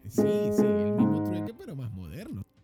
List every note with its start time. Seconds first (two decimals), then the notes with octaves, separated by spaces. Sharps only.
0.18 G#3
0.58 G#3
0.98 G#2